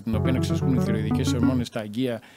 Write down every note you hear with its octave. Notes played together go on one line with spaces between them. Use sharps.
F#2 C#3
E3
E3
E3
F#2 D3 F#3
F#3
G3
F#2 D3 B3
C#4
C#4